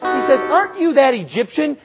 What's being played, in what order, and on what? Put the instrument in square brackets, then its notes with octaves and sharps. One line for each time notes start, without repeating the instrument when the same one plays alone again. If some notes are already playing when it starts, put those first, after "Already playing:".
[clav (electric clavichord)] B3 F#4 [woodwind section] D#4 G4 A4